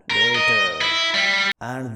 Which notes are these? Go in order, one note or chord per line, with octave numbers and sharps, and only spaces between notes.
A#4
D#5
E4
G3